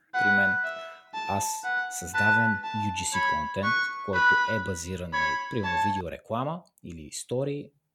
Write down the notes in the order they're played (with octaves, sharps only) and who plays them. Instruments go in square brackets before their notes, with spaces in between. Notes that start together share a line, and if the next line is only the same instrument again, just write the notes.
[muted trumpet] B4 [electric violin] F#5
[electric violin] E5
A5
[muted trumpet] B4 [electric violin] F#5
[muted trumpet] B4 [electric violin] A5
[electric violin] A5
[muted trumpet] C#5 [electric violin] B5
[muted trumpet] B4 [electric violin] C#6
[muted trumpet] B4 [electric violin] B5
[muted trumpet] C#5 [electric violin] B5
[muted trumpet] C#5 [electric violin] A5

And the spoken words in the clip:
при мен, аз създавам UGC контент, който е базиран, нали, примерно видеореклама или стори,